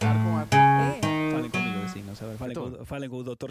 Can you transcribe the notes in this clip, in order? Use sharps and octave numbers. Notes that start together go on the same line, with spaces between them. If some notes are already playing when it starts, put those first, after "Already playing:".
A2
C#3
D#3
F#3